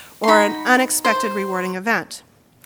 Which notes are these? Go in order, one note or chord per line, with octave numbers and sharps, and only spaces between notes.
C6
D#4 F#4 B5
C5 C6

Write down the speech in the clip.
or an unexpected rewarding event.